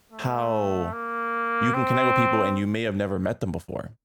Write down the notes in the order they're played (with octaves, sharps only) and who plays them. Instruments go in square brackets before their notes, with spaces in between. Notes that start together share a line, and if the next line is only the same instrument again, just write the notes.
[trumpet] A3
A#3
C4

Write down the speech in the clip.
how you can connect with people and you may have never met them before.